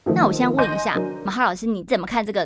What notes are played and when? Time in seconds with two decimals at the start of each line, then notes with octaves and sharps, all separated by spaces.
0.06 D#3 F3 A3
0.58 D#5 G#5 C6 G6 A#6 D#7
0.94 F#3 D4 A#4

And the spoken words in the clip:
那我先问一下马哈老师，你怎么看这个？